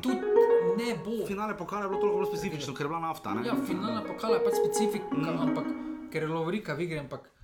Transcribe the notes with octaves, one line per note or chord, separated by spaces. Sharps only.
F#4
G#4
A#4
C#5
G#4
D#4
F#4
C#4
D#4
D#5
C#5
A#4
G#4
G#4
F#4
C#4
C#4
C#4
D#4
D#4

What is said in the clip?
tudi ne bo. Finale pokala je bilo toliko bolj specifično, ker je bila nafta. Ne? Ja, finalna pokala je pač specifika, mm. ampak ker je lovorika v igri, ampak